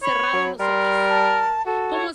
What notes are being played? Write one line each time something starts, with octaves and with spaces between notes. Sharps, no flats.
C#5 B5
F#3
G3 A#4 C6
A5
F#4 A4
C#5